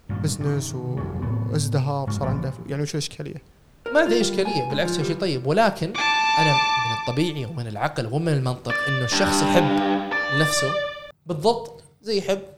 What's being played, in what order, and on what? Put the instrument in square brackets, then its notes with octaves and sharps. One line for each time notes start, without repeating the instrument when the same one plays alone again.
[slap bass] G2 A#2 D#3
C3 D#3
F1 F2 F#3
A2 B3
G#2 C#3 F#3
A1 A#2 F3
[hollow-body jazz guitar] A#4
F4
G3
G#5
G#2
F3
G3
[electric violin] A5 D6
[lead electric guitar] D5
G2
D5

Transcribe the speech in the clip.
business وازدهار صار عندها فلوس، يعني وش الإشكالية؟ ما عندي إشكالية بالعكس شيء طيب ولكن أنا من الطبيعي ومن العقل ومن المنطق إنه الشخص يحب لنفسه بالضبط زي يحب